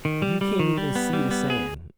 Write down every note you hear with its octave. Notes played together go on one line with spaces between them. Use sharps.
D#3
G3
G3
D#3
G3
B3
G3
B3
G#4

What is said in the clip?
you can't even see the sand.